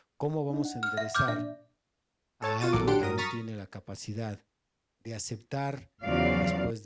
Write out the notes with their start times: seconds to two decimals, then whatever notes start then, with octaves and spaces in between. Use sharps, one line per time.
0.50 D4 D#4
0.65 F#5
0.83 F6
0.97 E5
1.15 D6 F6 G6
1.28 A#2 D4 D5 E5
2.42 A4 C#5 A5
2.60 F4 F#4 A6 D#7
2.73 A#1 A2 D#3 F#3 A4 D6
2.87 F#3 D4 G4 F#5 C6 D7
3.00 G2 F#3 A#4 D#6
3.18 A#5 C#6 D#6 F6 A6 B6
6.04 E2 C#3 F3 F#3 D5 F5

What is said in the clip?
¿cómo vamos a enderezar a alguien que no tiene la capacidad de aceptar y después